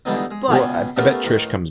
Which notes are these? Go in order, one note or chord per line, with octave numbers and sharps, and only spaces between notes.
D3 E3 G3 G#3 B3 D#4
G#3
C#2 B2 B3 G5 G#5
A3 B3 C#4 F4 G4 A#4
A1 D#3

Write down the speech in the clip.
point. But well, I, I bet Trish comes